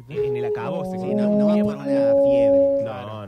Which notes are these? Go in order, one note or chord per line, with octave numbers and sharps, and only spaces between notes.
G#4
F#3
G#3
C#4